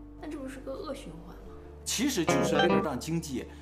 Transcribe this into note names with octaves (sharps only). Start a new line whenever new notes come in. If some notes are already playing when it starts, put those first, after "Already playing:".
C#3 F3 D#5
G3 B4 C5
D3 G5
C3 G3 G#3 D6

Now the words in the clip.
那这不是个恶循环吗？其实就是为了让经济